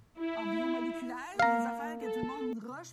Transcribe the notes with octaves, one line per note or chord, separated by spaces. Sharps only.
E4
A#3 F5 A#5
A4